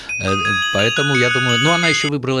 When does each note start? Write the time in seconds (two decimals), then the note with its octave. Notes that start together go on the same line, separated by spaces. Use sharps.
0.09 D#7
0.28 D#6
0.45 G#6
0.62 F#7
0.79 F7
0.97 F#6
1.15 C#7
1.31 F#6
1.49 F#7
1.66 F#6
1.83 C7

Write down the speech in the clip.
Э, поэтому я думаю, ну она еще выбрала